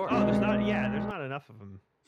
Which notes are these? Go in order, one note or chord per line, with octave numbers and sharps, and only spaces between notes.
C2 B2 G#3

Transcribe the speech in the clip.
Course. Oh, there's not. Yeah, there's not enough of them.